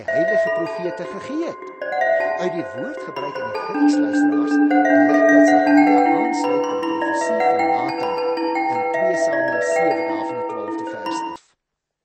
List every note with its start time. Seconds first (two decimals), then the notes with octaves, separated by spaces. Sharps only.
0.08 C5 E5
0.28 F#4 E5
0.47 A4 B5
0.66 F#4 A5
0.85 C5
1.05 F#4
1.24 C5
1.43 F#4
1.62 F#4
1.82 C5 D5
1.92 F#5
2.01 C5 E5
2.20 F#4 A5
2.39 F#4
2.59 C5
2.78 C5
2.97 F#4
3.16 F#4 B5
3.35 C5 B5
3.54 A4 A5
3.74 D4
3.93 C5
4.13 D4
4.32 A4
4.51 D4
4.71 C5 F#5
4.85 E5
4.90 D4
5.09 A4 E5
5.28 D4 E5
5.48 C5 F#5
5.66 D4 A5
5.77 G5
5.87 B4 F#5
5.98 G5
6.06 E4
6.25 E4
6.44 B4 B5
6.63 B4 C6
6.82 E4 B5
7.01 E4 D5
7.21 B4 E5
7.40 B4 F#5
7.59 E4 G5
7.79 E4
7.89 A5
7.98 B4
8.03 B5
8.17 B4 A5
8.37 E4 A5
8.55 E4 G5
8.75 B4 G5
8.94 B4 E5
9.13 E4 E5
9.33 E4 D5
9.48 B4 D5
9.62 E5
9.71 B4 G5
9.91 E4 A5
10.10 E4
10.29 B4
10.49 A4
10.68 E4
10.87 C5
11.06 E4 B5